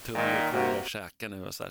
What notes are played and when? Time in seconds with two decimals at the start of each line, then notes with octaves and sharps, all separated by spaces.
0.14 A#2 D#3
0.52 C3 A#3 F#4